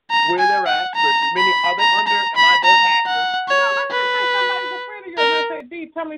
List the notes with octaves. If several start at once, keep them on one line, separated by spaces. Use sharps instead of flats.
A#5
G#5
F#5
A#5
B5
A#5
A#5
B5
A#5
F#5
C#5
B4
A#4